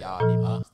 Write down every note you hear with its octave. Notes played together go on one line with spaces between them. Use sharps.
A#2 F3 A4